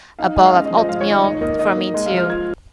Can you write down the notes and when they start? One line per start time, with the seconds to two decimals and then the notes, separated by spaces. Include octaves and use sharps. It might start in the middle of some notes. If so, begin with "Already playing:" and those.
0.19 D#4 F5
0.36 G#3 G#5
0.46 F5
0.54 C#4 D#5
0.66 D#5
0.71 F3
0.77 D#5
0.89 G#3 F5
1.01 C#5
1.06 D#3
1.12 D#5
1.24 D#4 D#5
1.41 A#3 D#5
1.59 D#4 D#5
1.77 A#3
1.94 G#3 D#5
2.06 F5
2.12 F3
2.17 F6
2.29 F4 G#6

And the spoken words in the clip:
a bowl of oatmeal for me to